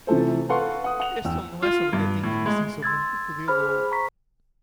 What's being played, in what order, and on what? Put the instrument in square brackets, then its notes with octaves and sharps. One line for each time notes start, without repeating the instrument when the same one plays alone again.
[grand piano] C3 E3 F3 A3 A4 C5
A4 B4 F5 F#5 C6 C#6
F#5 D#6
F#5 F7
E2 G5 E6
F4
G2
A2
G#3
[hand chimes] C6 E6 G#6 A6
G#4 C5 B5 F6
A#5 C#6 B6